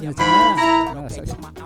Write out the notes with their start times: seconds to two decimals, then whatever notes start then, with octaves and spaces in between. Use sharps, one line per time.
0.20 G#2 E4 B5
0.57 E4 A#5